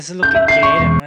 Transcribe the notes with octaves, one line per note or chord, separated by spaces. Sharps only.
G6
E5
C7
C#6
E1